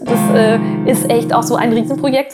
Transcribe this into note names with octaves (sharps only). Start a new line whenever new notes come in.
C3 D#3 F3 G#3